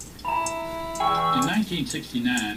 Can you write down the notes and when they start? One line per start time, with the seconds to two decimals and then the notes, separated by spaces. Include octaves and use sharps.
0.25 E4 A#5 B5
1.00 E2 G#4 G5 C#6 E6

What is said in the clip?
In 1969,